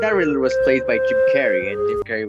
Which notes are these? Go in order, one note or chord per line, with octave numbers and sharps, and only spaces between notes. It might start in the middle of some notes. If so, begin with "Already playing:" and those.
Already playing: A#4
C5
C5
G#4